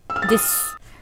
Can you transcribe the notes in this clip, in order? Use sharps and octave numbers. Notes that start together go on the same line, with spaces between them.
E6
F6
A6
D#6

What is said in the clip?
です。